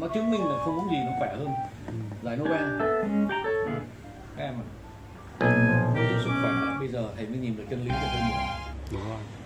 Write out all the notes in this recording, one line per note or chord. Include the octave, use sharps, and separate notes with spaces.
E5 C#6
D5 G#5 C#6
B5
F#5
G5
D4 G4 G#5
B3 A4 E5
G#3 C#4
G4 G5 A#5
A4 C#5
D3 E3 B3 G#4 F5
B1 A#2 G#5
F3
G4 A#4
C#4 D6
C2 F5 G5 G#5 C6